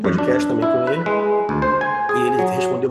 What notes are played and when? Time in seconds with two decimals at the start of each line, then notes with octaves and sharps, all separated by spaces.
0.04 F#2
0.18 D4
0.62 E4
0.87 B4
1.06 G#3
1.49 D2
1.62 C5
1.81 G#5
2.09 G#4
2.39 F#3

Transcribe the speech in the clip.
podcast também com ele, e ele respondeu